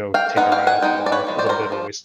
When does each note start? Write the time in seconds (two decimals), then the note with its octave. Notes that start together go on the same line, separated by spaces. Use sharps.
0.14 F5 G5
0.36 G#3 B3 D#4 F#5
0.52 F5 G5
0.67 F#5 G#5
0.82 G#3 B3 D#4 G5
1.06 D5
1.12 B4 C#5
1.27 F3 G#3
1.39 C5 D5
1.46 C#5
1.49 A#4 C5
1.72 F3